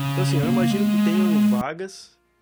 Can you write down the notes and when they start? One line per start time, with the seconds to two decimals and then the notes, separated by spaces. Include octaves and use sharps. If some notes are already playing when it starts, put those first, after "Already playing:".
Already playing: C#3
0.43 A#3
0.70 G#3